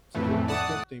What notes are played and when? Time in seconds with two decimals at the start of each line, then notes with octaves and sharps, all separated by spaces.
0.15 F2 A2 E3 A3
0.48 D5 F#5 A5 D#6